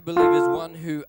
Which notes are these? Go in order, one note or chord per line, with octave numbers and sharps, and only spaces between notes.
F4 A4 F5